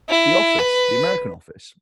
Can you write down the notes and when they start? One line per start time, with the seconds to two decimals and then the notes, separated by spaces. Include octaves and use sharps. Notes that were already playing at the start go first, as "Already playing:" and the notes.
0.09 E4
0.58 B4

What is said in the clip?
the office the american office.